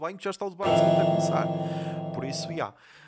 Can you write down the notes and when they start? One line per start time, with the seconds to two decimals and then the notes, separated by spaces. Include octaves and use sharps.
0.63 F2 A2 D#3 E3